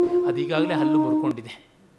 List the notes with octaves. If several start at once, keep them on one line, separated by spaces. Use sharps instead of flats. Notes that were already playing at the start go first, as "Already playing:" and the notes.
Already playing: F4
D#4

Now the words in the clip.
ಅದೀಗಾಗಲೇ ಹಲ್ಲು ಮುರ್ಕೊಂಡಿದೆ.